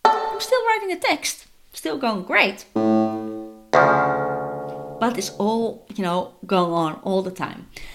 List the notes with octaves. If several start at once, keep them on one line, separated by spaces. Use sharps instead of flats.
A4
A2
D2 C#3 F3